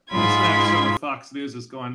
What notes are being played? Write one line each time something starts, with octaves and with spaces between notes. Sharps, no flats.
G#2 F4 B5 G#6